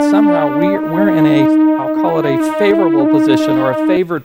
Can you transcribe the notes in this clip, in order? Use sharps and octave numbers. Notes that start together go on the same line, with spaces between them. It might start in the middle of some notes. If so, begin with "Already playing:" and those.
Already playing: D4
D#4
D#4
E4
D#4
E4
D4
D#4
D#4
D#4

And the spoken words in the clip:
somehow we, we're in a I'll call it a favorable position or a favored